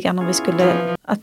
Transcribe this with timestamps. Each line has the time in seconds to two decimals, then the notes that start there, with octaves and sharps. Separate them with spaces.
0.21 B3 C#4 E4 F4 G#4
0.59 E3 F3